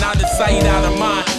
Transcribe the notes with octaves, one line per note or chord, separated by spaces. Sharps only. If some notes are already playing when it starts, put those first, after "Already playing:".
F5
E5
D#5
D#3 G3 A#3 D5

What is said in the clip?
Out of sight, out of mind.